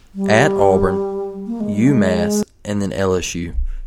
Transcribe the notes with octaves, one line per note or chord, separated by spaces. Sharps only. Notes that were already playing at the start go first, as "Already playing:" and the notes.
G3
A#3
G#3
G3
G#3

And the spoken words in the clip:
at Auburn, UMass, and then LSU.